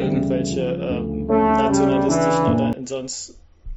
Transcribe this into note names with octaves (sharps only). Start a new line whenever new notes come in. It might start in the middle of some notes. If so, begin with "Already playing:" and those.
Already playing: D2 E3 G3
C#3
F3
D2
A3 C#4
C#3 G3
E3 D4
A#2